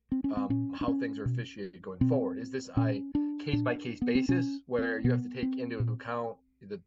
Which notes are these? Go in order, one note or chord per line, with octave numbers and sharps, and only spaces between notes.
C4
C#4
C4
A#2 C#4
D4
C#4
B2
B2 C4
A#2 C#4
D4
A#2 D4
B3
C4
B2 C#4
C4
B2 B3
C4
A#2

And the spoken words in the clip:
um, how things are officiated going forward? Is this a case by case basis where you have to take into account the,